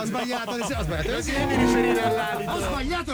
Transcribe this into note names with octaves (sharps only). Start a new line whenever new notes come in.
F2 G4 C#5 G#5
D#3 B3 F4 F#4 A#4 G5
A4 F5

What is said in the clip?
ho sbagliato l'esempio. Ho sbagliato non l'esempio. devi riferire all'alito Ho sbagliato